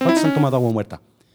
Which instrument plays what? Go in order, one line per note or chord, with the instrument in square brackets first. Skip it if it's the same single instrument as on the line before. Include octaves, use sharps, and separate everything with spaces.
[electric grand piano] C4
E4
D#4
C#4